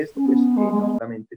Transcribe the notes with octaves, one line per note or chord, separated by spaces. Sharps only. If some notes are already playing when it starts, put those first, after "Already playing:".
C#4
B3
G#3
G#3
B3